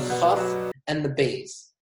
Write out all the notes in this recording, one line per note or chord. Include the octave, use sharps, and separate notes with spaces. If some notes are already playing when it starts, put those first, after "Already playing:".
Already playing: B2 F#3 D4
B3
F#3